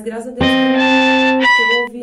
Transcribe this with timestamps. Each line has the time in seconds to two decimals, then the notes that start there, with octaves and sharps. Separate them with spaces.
0.41 C4 D#5
0.75 A5
1.40 B5